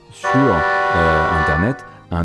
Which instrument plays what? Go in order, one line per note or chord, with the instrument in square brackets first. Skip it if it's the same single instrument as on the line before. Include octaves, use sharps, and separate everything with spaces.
[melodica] G3 F#4 B4 D5